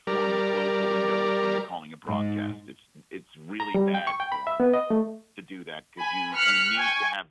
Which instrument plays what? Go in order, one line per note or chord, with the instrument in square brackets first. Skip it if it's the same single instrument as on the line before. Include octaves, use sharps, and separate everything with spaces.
[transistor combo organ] G3 A#4 D5
[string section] G#2
[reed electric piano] A#5
G3
G5
C#6
G5
B5
E5
B3
D#5
A3
[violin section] G#5 B5
F6 F#6 B6 C#7
G5 G#5 C#6